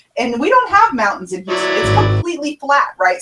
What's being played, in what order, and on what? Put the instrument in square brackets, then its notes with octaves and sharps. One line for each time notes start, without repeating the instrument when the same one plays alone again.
[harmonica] F#3 E4 D5
[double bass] G#1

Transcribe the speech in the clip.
and we don't have mountains in Houston. It's completely flat, right?